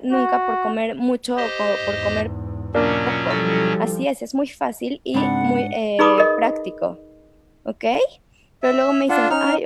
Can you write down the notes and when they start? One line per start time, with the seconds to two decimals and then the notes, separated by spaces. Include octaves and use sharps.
0.12 F#4
1.37 G4 C5 D#5
1.78 E2 G#2
2.75 B2 F#3 A#3 C#4 D4 F4
3.28 F3 G3 E4 A4
5.14 C#2 G#2 C4 D4 F#5 B5
5.99 D#4 G#4 B4 B5 D6 D#6
6.18 A#4 D#5
8.63 E5
9.09 D4 F4 F#5
9.30 C#4 D#4 F6